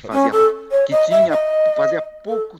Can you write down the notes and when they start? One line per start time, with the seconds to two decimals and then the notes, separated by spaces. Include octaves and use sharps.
0.12 C#4
0.32 A4
0.71 C#5
0.91 D#5
1.10 E5
1.30 D#5
2.28 A4